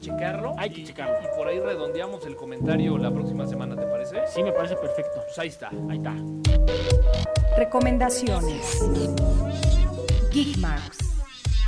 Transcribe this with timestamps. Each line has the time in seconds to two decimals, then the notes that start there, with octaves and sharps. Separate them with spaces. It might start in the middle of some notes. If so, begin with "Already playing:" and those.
Already playing: D#2 D#3 F#3 A3
0.09 E5
1.06 D#5
1.24 D5
1.45 C5
1.64 B4
1.82 B4
2.22 A#4
2.60 C2 C3 D#3 G3 A#3 A#4
2.99 B4
3.39 C#5
3.77 D5
4.15 D#5
4.36 C5
4.55 C#5
4.74 D5
5.71 G#2 D#3 G#3
6.48 D5
6.68 B4
6.87 B4
7.06 D#5
7.25 D#5
7.52 D#5
7.77 C#5
8.04 B4
8.43 A#4
8.80 F#2 D3 F3 G#3 A4
9.01 D5
9.19 D#5
9.39 E5
9.58 D#5
9.98 B4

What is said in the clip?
checarlo. Hay que y- checarlo. Y, y por ahí redondeamos el comentario la próxima semana, ¿te parece? sí me parece perfecto. Pues ahí está. Ahí está. Recomendaciones. Geekmarks.